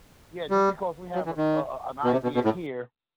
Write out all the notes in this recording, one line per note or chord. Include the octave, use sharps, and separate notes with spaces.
G3
F#3
E3
D#3
B2
C3
B2
B2
A2